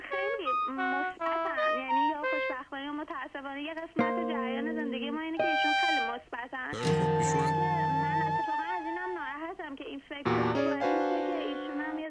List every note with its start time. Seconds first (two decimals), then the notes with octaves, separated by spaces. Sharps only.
0.11 C#5
0.46 D#6
0.78 F#4
1.20 E4
1.57 D#5
1.89 A#5
2.23 C5
3.99 A#3 C5
5.40 D#5 G5
6.83 F#2 D#3 F3 A5
10.25 E2 A#2 F#4 G4
10.55 C#4 G#4 C#5 D5
10.80 D4 F#4 B4 C5 F5 G#5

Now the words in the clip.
خیلی مثبتن یعنی یا خوشبختانه یا متاسفانه. یه قسمت جریان زندگی ما اینه که ایشون خیلی مثبتن. خیلی خب ایشون که من اتفاقا از اینم ناراحتم که این فکرها باعث میشه که ایشون هم یه